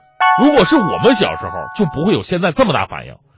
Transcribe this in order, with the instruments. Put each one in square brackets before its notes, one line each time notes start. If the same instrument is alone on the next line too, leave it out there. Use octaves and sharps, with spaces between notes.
[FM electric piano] F#5 A5 C#6 F#6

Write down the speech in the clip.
如果是我们小时候，就不会有现在这么大反应。